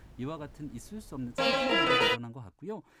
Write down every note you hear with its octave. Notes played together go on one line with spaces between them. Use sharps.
A#3 C4
C4
E4 A#4
B3 B4
A#4 B4